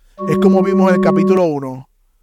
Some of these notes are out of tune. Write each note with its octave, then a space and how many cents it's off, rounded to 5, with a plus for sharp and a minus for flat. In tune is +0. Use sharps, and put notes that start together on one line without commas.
G3 +0 F#4 +0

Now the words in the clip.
es como vimos en el capítulo 1,